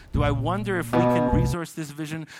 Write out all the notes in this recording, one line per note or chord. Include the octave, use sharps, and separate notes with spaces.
A#2
B2
C3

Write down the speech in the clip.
Do I wonder if we can resource this vision?